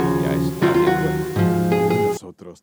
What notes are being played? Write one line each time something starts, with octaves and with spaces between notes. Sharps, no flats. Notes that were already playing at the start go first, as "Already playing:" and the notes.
Already playing: D#2 C#3 F3 F#4
D#2 D#3 F#3 F4
F4
F#4
G#2 F3
G#4
G#4